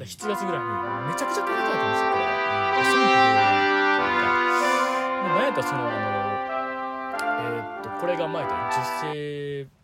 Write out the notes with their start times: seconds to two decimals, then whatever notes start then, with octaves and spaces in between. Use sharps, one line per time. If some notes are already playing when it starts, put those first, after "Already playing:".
0.20 B3 F4
0.83 G3 C4 F4 D5
1.45 A3 C4 G4
2.09 B3 E4 G4
2.71 C4 G4
3.35 G3 D4 G4
3.97 B3 F4
4.60 C4 F4 D5
5.23 B3 D4 F4 C5
5.85 C4 G4 D5
6.48 C4 G4 E5
7.11 A3 D4 F4 F5
7.74 G3 D4 G4
8.37 B3 E4 G4 F5
8.69 A5